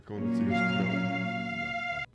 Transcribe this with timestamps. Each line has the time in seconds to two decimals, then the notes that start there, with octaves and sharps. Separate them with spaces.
0.13 A#2 F#3 A#3 C#4
0.50 F5
0.88 F5